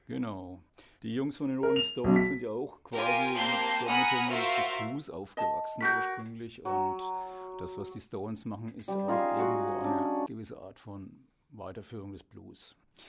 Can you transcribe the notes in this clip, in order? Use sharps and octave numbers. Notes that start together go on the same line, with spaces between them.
A#4
F7
B1
B6
F4 G4 A#4 G#5
A#3 C4 G4 A5 G6 C7
F#5 G#5 A#5 B5 D#6 F6
F4 F#4 A#4 C5 E5 F5
D#5 A5
F#4 A#4 G6 A#6 B6
F#3
G3
D#4 F4 G#4
F#4
C#4 D4